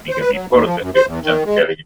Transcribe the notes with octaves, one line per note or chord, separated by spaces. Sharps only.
C5
B4
F#3
D#2
F3
F#2
C5
E2
D#3
G#3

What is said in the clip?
mí que me importa, estoy escuchando que alguien